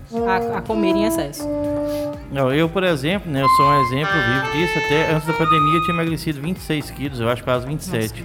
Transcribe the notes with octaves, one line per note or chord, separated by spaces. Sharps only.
A#3
E4
D4
C6
G3
A4
A#4
D#6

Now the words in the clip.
a, a, comer em excesso. Eu, por exemplo, né, eu sou um exemplo vivo disso. Até antes da pandemia eu tinha emagrecido 26 quilos, eu acho quase 27.